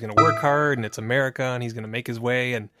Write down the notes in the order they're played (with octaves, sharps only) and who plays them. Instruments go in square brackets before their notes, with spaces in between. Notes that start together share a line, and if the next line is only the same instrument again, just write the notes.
[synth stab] A2 E5 D#6 E6 B6 D7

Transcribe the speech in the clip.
going to work hard and it's America and he's going to make his way and